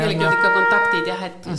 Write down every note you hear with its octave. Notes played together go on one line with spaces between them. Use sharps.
A#4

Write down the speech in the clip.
tegelikult ikka kontaktid jah, et mm.